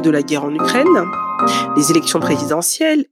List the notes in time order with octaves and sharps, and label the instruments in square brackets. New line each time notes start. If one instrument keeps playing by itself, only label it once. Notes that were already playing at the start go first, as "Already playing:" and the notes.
Already playing: [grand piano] F3 C4 D#4
[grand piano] F3 C4 D#4 G4 [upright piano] D#6
[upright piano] C6
D#6
[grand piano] C3 G3 A#3 [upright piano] D#6
[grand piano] A#2 F3 C4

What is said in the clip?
de la guerre en Ukraine, les élections présidentielles